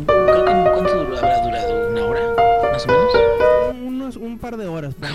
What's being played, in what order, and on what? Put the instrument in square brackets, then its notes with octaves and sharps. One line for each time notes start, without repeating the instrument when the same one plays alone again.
[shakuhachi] A#4 [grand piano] D5
[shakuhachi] F#4
[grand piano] D#5
F5
D#5
D5
F5
[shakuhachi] B4
A#4
[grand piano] F5
D5
B4
[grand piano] A#4 [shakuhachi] D5
[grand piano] B4 [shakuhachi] D#5